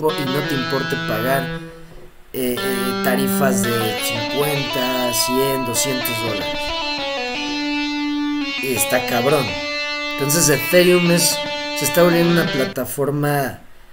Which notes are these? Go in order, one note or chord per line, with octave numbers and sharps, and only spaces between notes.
F#3
F#3
E3
G3
A3
B3
C#4
D4
D4
C#4
D4
E4
D4
E4
D4
D4
D4
E4
D4
C#4
B3
D4
C#4
B3
C#4
B3
B3
C#4
D4
E4
D4
C#4
D4
D4
D4
D4
B3
F#3
G3
G3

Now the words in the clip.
y no te importe pagar eh, eh, tarifas de 50, 100, 200 dólares. Y está cabrón. Entonces Ethereum es, se está volviendo una plataforma